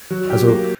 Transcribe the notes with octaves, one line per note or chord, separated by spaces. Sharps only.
F#3
G4
A#3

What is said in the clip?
also